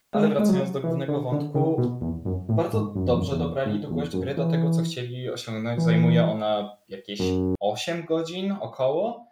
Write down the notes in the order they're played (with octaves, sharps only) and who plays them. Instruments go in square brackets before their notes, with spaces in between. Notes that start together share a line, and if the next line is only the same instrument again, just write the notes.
[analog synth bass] G#3
G#3
F#3
E3
D3
D3
C#3
B2
E2
F#2
A2
G#2
F#2
E2
F#2
E2
G#2
E2
F#2
E3
E3
F#2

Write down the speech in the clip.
Ale wracając do głównego wątku, bardzo dobrze dobrali długość gry do tego, co chcieli osiągnąć. Zajmuje ona jakieś 8 godzin około.